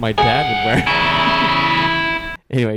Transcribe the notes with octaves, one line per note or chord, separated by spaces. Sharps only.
B1 G#4 F#5
E2 C#3 E4